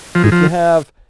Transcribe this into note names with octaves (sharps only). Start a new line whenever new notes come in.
F3
G#2
F3